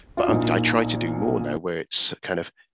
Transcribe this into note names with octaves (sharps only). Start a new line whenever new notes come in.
F4
A#1 A#2 D#4